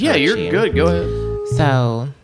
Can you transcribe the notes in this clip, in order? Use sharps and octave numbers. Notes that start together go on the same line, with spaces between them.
A4
E2 F3 G#4
A1
B2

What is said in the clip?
Yeah, you're you. good. Go ahead. So